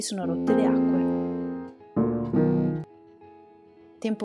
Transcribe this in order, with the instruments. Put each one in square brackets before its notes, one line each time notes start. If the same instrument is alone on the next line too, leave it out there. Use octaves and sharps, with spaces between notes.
[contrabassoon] F2
[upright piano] A#3 C4 G#4
D2 A#2 D3
[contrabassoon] B1 [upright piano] D#3 F3